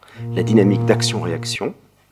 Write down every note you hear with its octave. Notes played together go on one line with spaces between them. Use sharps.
A#2